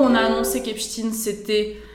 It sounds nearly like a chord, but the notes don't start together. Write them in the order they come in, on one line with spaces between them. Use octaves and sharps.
F#5 C5 G4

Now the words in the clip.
où on a annoncé qu'Epstein s'était